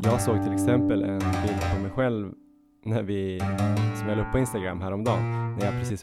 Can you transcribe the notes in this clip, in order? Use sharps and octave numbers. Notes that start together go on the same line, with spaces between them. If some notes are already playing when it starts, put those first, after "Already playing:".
G#2
G2
F#2
F2
F2
E2
F2
G2
G#2
A2
A#2
B2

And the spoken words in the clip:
Jag såg till exempel en bild på mig själv när vi som jag la upp på Instagram häromdagen, när jag precis